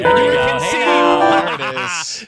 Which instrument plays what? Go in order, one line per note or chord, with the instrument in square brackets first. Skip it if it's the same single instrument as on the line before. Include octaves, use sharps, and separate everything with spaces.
[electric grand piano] B4 A#5
[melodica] D4 F4
E4 D5 G5